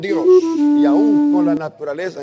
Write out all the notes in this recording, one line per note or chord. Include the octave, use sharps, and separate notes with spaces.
E4
F#4
E4
D4